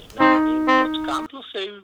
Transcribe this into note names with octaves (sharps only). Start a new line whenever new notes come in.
C4 D#4
C4